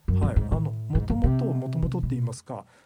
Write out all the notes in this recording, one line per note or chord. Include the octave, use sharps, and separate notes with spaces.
F#2
G2
G#2
A2
G#2
G2
C3
C3
B2